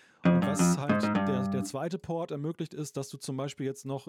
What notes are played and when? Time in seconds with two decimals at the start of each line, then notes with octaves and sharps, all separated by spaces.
0.25 F2
0.42 G2
0.59 F2
0.89 G#2
1.03 G#2
1.15 G2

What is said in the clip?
Und was halt der, der zweite Port ermöglicht ist, dass du zum Beispiel jetzt noch